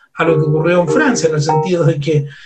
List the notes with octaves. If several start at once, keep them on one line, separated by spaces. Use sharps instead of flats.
D#4 G4 A#4
D#4 G4 A#4
F4 A#4 G5 A#5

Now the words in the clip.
a lo que ocurrió en Francia, en el sentido de que